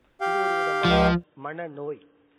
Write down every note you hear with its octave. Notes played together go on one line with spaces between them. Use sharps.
G4 F5 G5
C#2 F3